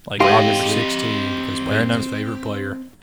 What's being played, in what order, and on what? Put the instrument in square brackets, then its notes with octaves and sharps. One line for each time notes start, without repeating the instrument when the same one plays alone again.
[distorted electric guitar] C4 D#5 [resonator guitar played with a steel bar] G4 [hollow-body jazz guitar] F5 G5 C6